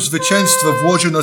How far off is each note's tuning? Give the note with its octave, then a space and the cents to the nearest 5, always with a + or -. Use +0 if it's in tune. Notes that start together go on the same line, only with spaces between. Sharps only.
C5 -20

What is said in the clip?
zwycięstwa włożył na